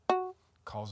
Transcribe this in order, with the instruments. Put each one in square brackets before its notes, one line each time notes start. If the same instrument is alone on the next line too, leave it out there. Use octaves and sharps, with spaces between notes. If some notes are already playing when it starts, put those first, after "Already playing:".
[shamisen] F#4